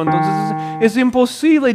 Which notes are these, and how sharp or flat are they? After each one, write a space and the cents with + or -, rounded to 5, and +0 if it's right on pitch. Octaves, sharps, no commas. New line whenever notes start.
D#3 +10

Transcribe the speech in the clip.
Entonces es, imposible.